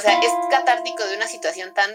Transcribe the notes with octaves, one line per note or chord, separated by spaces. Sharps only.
E4 F4